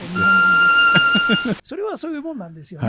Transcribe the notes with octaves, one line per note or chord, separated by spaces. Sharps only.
F6